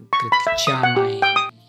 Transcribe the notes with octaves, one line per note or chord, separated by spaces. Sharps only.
C#6
B5
E5
D#6
F#5
G4
G5
D#6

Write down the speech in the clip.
cred că cea mai